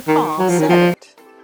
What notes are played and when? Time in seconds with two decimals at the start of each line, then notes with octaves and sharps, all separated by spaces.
0.08 D#3
0.39 F#3
0.49 F3
0.59 D#3
0.69 F3